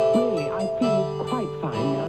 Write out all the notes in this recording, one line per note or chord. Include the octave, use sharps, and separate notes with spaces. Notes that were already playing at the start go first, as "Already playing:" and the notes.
Already playing: C3 E3 A3
D5
E5
F5
D3 G3 E5
D5
A2 E3 G3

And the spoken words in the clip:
Really, I feel quite fine now.